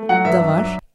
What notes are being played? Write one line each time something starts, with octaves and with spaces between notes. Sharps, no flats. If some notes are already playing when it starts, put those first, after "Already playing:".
Already playing: A3
F#3 F#5
G2 E5
D4
F#3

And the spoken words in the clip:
da var,